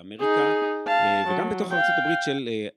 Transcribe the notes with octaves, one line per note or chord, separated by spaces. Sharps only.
D#4 G#4
F5 A5
F#3
F5 G5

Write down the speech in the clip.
אמריקה, אה, וגם בתוך ארצות הברית של